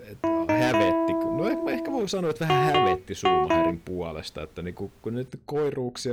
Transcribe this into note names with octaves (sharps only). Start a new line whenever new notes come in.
E4
D#4
E4
F#4
F#4
F#4
E4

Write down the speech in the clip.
hävetti. No mä ehkä voi sanoa, että vähän hävetti Schumacherin puolesta, että niinku, kun nyt koiruuksia